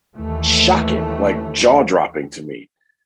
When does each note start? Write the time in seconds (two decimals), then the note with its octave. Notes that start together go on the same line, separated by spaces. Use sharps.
0.16 D#2 E3 A3